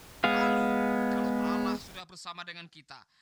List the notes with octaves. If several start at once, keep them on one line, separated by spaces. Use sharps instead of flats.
G#3 B3 G#4 F5